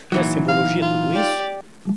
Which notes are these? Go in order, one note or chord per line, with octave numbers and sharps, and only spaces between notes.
A#2 E3 F#3 D#4
F5
F4
G4 D5